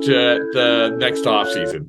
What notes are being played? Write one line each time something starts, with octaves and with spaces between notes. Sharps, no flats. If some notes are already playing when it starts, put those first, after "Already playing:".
Already playing: C#4 E4 A4
F6
F#6
G6
G#6
C#4 E4 A4 G6
F4 A4 C#5 F#6